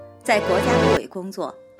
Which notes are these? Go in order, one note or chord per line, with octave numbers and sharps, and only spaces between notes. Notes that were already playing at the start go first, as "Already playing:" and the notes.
F2 C3 E3 A3 B4 C#5
B4 C#5